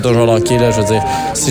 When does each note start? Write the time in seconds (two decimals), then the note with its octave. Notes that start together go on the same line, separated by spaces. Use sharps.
0.08 F4
0.48 D#5 A#5
0.94 G5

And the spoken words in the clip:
tout un joueur hockey, là, je veux dire, si